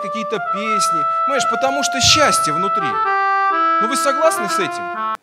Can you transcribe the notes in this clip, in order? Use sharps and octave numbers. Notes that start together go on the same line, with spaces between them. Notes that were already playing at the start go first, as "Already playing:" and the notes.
Already playing: D5
F5
E5
D5
E5
F5
E5
F5
E5
G4
A4
G4
E4
E4
G4
F4
E4
F4
A3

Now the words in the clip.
какие-то песни, понимаешь, потому что счастье внутри. Ну вы согласны с этим?